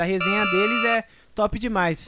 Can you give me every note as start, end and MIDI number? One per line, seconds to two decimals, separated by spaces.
0.20 0.94 74
0.20 0.94 88
0.20 0.94 89